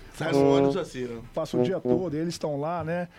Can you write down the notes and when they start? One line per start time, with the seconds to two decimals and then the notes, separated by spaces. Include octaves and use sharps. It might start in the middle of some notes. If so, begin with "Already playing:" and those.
0.32 C#3
1.54 B2
1.85 B2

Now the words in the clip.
Sai passa- no ônibus assim, né? passa o dia todo, eles estão lá, né?